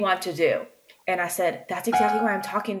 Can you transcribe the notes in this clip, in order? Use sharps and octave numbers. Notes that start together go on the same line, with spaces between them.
F#5 G#5 F6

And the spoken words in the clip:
want to do? And I said, That's exactly why I'm talking